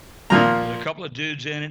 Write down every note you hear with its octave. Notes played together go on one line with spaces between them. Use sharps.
A#2 F3 A#3 A#5